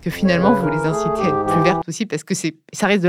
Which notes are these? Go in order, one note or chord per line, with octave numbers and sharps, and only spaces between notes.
F2
C#5
C#3
B4
E3 A#4
A3 G#4
G#2 G4
E3 G4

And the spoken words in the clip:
que finalement, vous les incitez à être plus vertes aussi parce que ça reste de